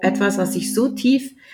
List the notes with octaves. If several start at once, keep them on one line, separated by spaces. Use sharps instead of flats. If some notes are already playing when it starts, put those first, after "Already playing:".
G#3 C4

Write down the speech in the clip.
etwas, was sich so tief